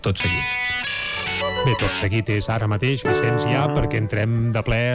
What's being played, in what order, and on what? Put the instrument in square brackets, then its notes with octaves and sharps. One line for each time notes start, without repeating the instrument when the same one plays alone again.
[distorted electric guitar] B3
C#5 D5
E3 F#5
B5
F#2
[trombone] D3 [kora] F#4 A4